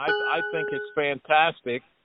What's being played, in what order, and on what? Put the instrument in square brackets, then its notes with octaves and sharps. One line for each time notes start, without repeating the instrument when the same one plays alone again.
[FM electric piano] G#4 F#6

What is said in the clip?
I I think it's fantastic